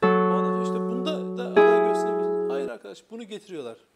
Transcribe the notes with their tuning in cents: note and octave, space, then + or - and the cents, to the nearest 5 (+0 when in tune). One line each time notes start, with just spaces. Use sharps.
F#3 +0 A4 -10
E4 +0 G#4 +0